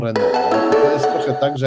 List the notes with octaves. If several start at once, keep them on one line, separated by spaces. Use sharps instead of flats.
B4
F#5 A5
E4 C#5
A4 D5
F#5